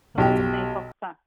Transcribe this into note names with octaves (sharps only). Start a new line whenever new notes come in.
B1 G4